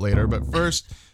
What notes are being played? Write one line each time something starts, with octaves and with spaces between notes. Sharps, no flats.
C#2 G2 B2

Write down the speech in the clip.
later. But first,